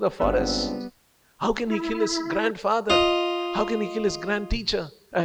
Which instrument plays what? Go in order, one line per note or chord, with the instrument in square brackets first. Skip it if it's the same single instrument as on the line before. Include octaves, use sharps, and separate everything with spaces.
[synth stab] G1 F#5 E6 [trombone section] C#2 C4 D4 [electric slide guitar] G3 B3
[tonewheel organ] E4
[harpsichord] F4 D#5